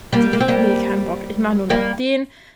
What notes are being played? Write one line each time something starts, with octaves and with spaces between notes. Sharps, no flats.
G3 A#3
A#3
C4
G3 A#3
G3 A#3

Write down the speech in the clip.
die, nee, keinen Bock. Ich mache nur noch den.